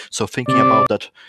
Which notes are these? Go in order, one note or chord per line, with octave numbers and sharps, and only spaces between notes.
C3 D5